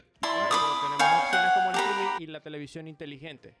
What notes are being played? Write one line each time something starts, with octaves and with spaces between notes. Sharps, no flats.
E4 D5 C6
B5 D6 D#6
C#5 F5 G5 G#5
F#5
G4 A#5 B5